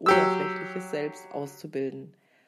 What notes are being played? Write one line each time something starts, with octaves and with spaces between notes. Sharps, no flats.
F#3 G4 E6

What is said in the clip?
oberflächliches Selbst auszubilden.